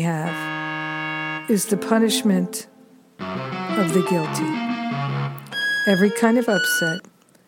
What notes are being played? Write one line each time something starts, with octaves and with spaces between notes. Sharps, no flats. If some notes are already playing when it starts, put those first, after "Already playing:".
D#3 C#5
A3 C4
F#2
C3
F#3
E4
G4
A5
C#2
D#4
A#3
A#3
C#3
C#2
G#6
A#4
F#6